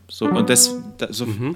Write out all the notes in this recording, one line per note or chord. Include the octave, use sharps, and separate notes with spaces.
D4
F#3
B3